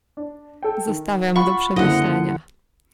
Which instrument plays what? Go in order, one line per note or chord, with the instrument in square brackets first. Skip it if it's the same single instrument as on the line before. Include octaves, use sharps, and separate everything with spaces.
[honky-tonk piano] D4
A4 G5
D#3
[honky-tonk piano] F4 F#5 B5 [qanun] C#6
[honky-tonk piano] F#1 C4 [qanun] D3 D#5 [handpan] E4 F#5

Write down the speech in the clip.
Zostawiam do przemyślenia.